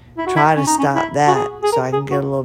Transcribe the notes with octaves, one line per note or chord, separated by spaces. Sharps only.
E4
F#4
E4
C#4
D#4
C#4
E4
F#4
G#4
G#4
A#4
G#4
F#4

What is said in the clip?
try to stop that so I can get a little